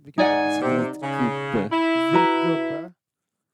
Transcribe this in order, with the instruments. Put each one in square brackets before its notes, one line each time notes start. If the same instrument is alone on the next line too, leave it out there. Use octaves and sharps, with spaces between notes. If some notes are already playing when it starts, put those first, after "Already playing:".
[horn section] G#2 G#5 [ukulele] D#4 D5 F#5
[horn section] C3
C#3
E4
[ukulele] F#4 B4 A#5